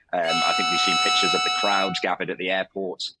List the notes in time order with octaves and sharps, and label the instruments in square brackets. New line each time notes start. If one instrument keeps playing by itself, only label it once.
[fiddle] F#5 E6